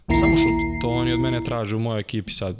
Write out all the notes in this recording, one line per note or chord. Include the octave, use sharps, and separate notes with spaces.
A#1 D#2 A#3 E4 A#5 C7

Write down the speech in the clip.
Samo šut. To oni od mene traže u mojoj ekipi sad.